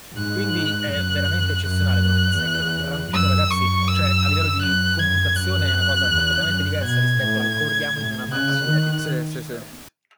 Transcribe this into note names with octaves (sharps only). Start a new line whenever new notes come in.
G#2 F#6
F#2 F#6
F#2 F#6
E2
F#2 E6
F#2 C#6
E6
F#2 F#6
F#2 G#6
F#2 F#6
E2
F#2
B2 G#6
A2
A2
C#3 F#6
D#3